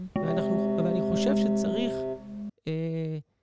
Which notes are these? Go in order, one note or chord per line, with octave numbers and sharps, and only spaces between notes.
C3 G#3